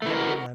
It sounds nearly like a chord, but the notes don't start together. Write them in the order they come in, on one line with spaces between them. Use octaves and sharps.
A3 E3 A4 A#4 F#4